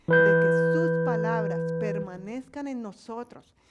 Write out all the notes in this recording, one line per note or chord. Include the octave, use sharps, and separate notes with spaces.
E3 B4 G6